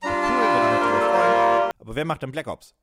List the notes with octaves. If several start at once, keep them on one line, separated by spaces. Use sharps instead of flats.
G3 D4 F4 A#5
A5
G5
E5
C5
G3 A#3 F4 A#4
A4
C5
A#4